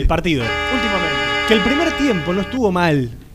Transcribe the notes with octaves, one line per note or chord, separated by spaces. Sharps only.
D4 G#4